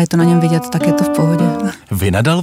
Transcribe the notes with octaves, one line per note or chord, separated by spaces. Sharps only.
B3
D4
B4
A#3